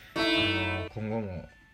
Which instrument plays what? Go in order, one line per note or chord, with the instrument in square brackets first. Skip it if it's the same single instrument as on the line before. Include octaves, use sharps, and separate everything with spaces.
[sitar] A3 [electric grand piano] D#4 E4 E5